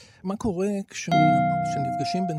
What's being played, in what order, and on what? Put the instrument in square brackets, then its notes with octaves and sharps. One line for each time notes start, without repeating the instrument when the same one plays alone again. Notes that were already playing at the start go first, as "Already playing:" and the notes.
[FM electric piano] F#2 B2 D#3 [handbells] F5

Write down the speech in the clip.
מה קורה כשנ- כשנפגשים בין